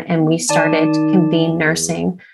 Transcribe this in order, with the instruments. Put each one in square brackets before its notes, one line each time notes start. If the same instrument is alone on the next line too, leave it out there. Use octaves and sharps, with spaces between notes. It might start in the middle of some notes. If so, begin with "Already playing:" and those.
[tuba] B3
[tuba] D#3 [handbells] D5 A5
[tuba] E2